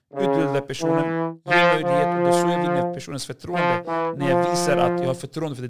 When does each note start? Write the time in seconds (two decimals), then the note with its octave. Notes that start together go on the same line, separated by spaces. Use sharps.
0.13 C#3
0.81 E3
1.49 F3
1.82 F3
3.52 F3
3.86 E3
4.20 F3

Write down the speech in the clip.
utbilda personen, ge möjlighet. Och det är så jag vinner personens förtroende. När jag visar att jag har förtroende för det.